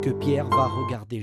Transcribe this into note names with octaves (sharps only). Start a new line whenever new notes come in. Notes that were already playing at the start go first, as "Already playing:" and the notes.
Already playing: G1 D3 G3
G1
G1 C6